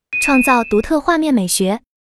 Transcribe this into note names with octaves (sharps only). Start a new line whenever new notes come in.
D#7
E7
D#7